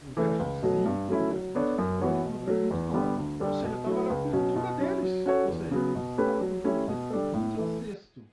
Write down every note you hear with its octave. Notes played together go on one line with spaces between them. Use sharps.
E3 A3
C#2
B2 F#3 A3
G2
F#3 A3 C#4 E4
F#3
B3 D4 A4 C#5
F#2
E3 B3 F#4 C#5
B2
F#3 A3
E2
D3 G3 B3
D2
D3 G3 D4 A4
B2
F#3 A3 E4
C#2
B2 F#3 C#4
B2
F#3 C#4 E4
F#3
C#4 F#4 A4 C#5
E2
C#3 F#3 B3
B2
A3 C#4 G4 B4
F#3
A3 C#4 E4 G4
B2
G3 D4 A4
A2
E3 A3